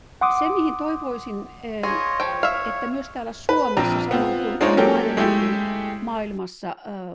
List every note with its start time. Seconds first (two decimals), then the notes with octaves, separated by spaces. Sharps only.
0.21 F#5 C6 D6 D#6
1.83 F4 G#4 C#5 D#5
2.20 F3 C#5 G5
2.43 E5 F5
3.49 B4
3.77 A#1 F3 C4 D4 A#5
4.11 B3 C4 F4
4.61 G#3 D4 D#4 F4 C5 C#5
4.77 F#3 A#3 C#4 G4 A4
5.17 G#3 A3 E4 G4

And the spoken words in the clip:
se, mihin toivoisin, että myös täällä Suomessa, samoin kuin vähän laajemminkin maailmassa